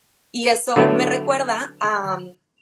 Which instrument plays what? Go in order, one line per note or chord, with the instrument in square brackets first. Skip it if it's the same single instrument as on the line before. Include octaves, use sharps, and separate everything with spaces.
[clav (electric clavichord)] D3 F#3 A3 B3 E4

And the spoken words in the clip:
Y eso me recuerda a,